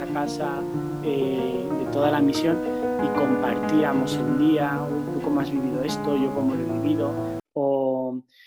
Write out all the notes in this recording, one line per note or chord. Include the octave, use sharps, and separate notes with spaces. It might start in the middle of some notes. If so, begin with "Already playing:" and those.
Already playing: F3 D4
D3
A#3
F3
F3
D3
D3
A#3
F#3
A#3
F#3
D#4
A#2
D#4
A#3
D#4
B3
B3
B3
G#3
D4
B3
G#3
G#3
B3
D3
D3
D3
D3
D3
B3
B3
F3
C#4
D3
C#4
D3
G#3
G#3
C#4
A2
E3
A2
E3
B3
A2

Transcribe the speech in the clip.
a casa eh, de toda la misión y compartíamos el día, tú cómo has vivido esto, yo cómo lo he vivido, o